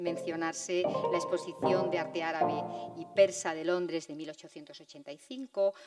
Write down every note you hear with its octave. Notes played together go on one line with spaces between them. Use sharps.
C3 F3 A3 C5
D2 C3 D#3 G3 D4 D5
C5
A#4
C5
C3 D#3 G3 C4 D#4
A#2 F3 A3 D4 F4